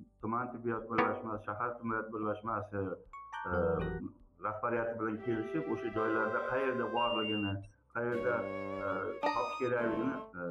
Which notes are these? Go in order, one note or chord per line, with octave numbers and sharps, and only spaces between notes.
B3 F4 G4 A#4 C#5
C#6
A5 A#5 D6 F#6 G6
F2 F#3 A#4 F#5
G#1 E3 F#4 G4 F#6 A#6
G4 E5
C5
F7
G2 C#5
D4 A#5 D#6
D#1 A3 C6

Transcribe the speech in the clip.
tuman tibbiyot birlashmasi shahar tibbiyot birlashmasi e, rahbariyati bilan kelishib o'sha joylarda qayerda borligini qayerda e, topish kerakligini